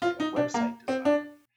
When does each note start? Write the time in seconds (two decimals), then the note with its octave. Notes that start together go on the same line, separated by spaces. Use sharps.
0.02 F4
0.20 D#4
0.36 D4
0.54 A#3
0.88 C4
1.05 D4